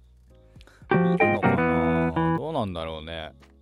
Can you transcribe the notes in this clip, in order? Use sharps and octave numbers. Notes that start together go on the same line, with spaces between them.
F3 F#3 F#4 G4
G#2 A#3 F4 D#5 G5
G2 C3 F#3 A#3 C4 F#4
E3 B3
E3